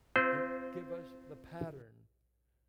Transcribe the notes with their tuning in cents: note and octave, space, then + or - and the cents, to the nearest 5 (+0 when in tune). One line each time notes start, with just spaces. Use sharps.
C4 +0 F4 -25 C5 -30